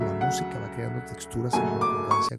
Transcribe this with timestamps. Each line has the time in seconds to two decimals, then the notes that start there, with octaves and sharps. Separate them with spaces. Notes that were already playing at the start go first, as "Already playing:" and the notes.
Already playing: D2 C#3 F#3 E5
0.21 F#5
1.52 F#1 F#2 C#3 F#3 A3 G#5
1.81 D6
2.11 C#6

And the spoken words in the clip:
la música va creando texturas en concordancia